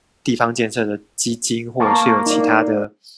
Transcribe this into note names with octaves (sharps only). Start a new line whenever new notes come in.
A#3 A5 C#6
D#4 D5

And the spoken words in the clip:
地方建设的基金，或者是有其他的